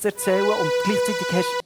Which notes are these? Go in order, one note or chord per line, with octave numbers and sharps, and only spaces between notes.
B4